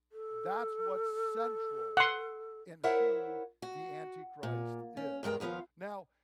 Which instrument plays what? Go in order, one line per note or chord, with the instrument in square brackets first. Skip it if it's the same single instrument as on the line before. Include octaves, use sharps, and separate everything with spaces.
[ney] A4
[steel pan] F#5 C6
[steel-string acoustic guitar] E4 A#4 C5 C#5 E5 F#5
F#4
A#2
C#4
E2 G2 G#3 A#4 G5
D#2 F3 B3 F4 F5